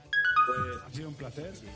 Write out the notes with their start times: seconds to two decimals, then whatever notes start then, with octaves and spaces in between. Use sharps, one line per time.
0.13 G#6
0.25 F#6
0.36 D#6